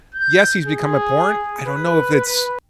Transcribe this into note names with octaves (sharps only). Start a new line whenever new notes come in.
G6
G#4
B4
B4